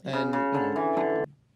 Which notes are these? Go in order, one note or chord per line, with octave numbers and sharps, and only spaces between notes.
C#3
C#3
D3
E3
D3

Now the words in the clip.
And you know, people